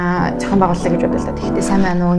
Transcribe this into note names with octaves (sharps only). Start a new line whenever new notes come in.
C#3 F#3 B3 D4
D2
D3 G3 B3 E4
D2
D3 G3 B3 E4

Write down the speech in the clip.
зохион байгуулалаа гэж бодлоо тэгтээ сайн байна уу?